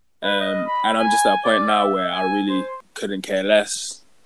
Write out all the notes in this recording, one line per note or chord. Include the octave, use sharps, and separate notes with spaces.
B4
D#5
B5
G#5
D5
E5
G#5
C5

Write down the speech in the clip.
um and I'm just at a point now where I really couldn't care less